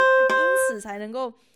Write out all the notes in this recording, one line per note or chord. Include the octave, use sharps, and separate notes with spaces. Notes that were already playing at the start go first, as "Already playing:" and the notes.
Already playing: C5
C5